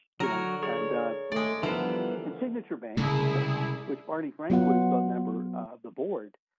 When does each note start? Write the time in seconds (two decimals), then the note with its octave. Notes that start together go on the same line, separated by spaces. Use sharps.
0.20 D3 F#3 A#4 C#5
0.63 G#4 C#5
1.32 G#3 A3 D5
1.63 D3 E3 F3 G3 B3 A#4 E5
2.97 C2 C#3 G#3 A3 E4 G#4
4.50 F#3 B3 F4 F#4 F#5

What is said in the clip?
you know, and uh, and Signature Bank, which Barney Frank was a member of the board,